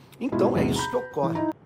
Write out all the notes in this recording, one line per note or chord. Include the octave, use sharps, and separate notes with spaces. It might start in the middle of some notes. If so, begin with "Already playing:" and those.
G#2 B2 E4 F4
B1 E2 A2 C3
A#5 B5 G6
E3
D#4 E4 A#5